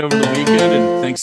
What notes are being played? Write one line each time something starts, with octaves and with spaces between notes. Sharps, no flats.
A3
C3
D3
A3
F3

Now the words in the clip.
over the weekend. And thanks